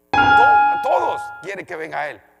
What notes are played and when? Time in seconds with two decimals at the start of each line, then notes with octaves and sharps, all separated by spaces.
0.13 G#5 F6